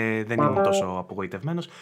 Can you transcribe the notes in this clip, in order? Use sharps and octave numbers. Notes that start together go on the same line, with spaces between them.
D3
C3
G3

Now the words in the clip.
δεν ήμουν τόσο απογοητευμένος.